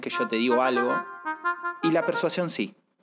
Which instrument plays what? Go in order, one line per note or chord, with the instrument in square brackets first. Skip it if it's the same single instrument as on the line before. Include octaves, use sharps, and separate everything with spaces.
[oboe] F4
D#4
F4
G4
F4
D#4
F4
F4
G#4
A#4
A#4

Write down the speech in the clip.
que yo te digo algo, y la persuasión sí.